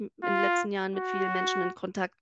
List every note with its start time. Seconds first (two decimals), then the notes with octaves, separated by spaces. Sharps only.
0.23 F4
0.95 F#4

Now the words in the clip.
in den letzten Jahren mit vielen Menschen in Kontakt